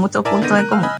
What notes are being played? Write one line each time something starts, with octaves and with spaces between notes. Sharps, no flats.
E4 A#4 D5 E5 G#5 A5
D3 D#3 B3 G6 A#6 D#7
A#4 F#6
F5 E6 F6
D#5 G#5 B5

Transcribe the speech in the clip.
muchos puntos en común.